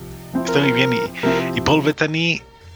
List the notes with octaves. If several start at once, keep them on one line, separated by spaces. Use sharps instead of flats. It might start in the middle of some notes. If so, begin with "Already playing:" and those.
Already playing: C3 F3
F3 C4 E4
A#4
A#4
C3 F3 C4 E4 A#4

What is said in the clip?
está muy bien. Y, y Paul Bettany